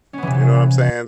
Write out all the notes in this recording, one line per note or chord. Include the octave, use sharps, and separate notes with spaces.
C3 E3 B3 C#4